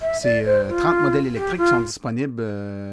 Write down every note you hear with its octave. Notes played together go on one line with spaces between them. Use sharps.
E5
D5
C5
F4
G4
F4